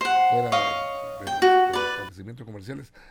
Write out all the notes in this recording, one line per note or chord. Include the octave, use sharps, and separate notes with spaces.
C5 F#5
C#5 D#5 F5
G5
F#4
B4 D5